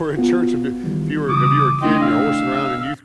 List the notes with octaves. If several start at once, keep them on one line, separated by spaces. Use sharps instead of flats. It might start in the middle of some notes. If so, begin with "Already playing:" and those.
B3 F4 F#4
D#3 E3 G3
C#3 E3 G3 D6 D#6
A3 D4 E4 D#5 G5 C6
F5 E6